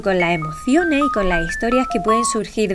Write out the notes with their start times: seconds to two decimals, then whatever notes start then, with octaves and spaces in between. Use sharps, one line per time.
0.20 C#7
0.42 D#6
0.81 G6
1.01 D#6
1.17 C#6
1.32 G6
1.49 A6
1.72 E6
1.90 F5
2.08 C#6